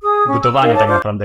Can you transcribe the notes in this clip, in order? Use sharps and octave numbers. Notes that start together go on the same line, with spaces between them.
G#4 D#6
C#4
E6
D#4 A#4 F5
A4 C#5 A5 D6
D4 F4 C5 D6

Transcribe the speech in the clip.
budowanie tak naprawdę